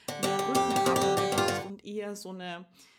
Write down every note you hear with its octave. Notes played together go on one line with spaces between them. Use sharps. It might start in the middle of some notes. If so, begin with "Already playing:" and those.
D3
D3 G4
D3
F2 G4
D3
G4
F2
G4
D3
D3 G4
G2
F4
D3